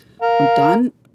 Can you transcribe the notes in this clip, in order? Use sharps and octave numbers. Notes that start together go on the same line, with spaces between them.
A#4 F5